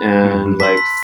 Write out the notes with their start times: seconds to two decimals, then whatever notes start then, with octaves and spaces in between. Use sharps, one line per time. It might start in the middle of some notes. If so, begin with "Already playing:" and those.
Already playing: B5 F#6
0.60 A5 B6
0.63 C6 E6
0.77 B6